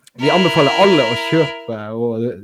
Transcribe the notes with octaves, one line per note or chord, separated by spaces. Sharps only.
E4 A#4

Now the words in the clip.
vi, anbefaler alle å kjøpe og